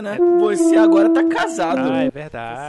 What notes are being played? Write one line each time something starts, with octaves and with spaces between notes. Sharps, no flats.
F4
E4
C4